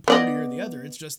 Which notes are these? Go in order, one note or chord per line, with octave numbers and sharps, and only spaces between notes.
B3 D5 D#5